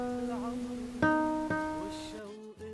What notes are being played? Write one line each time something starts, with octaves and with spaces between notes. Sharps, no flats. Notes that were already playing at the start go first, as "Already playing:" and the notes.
Already playing: B3
D#4
D#4